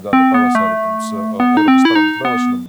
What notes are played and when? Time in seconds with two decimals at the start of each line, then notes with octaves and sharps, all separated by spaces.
0.13 C4
0.34 B3
0.55 A3
1.40 B3
1.57 D#4
1.68 C4
1.85 E4
1.95 D#4
2.25 B3